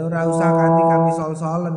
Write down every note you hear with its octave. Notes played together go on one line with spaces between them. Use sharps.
E3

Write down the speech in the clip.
ora usah kanthi kami sol-solen,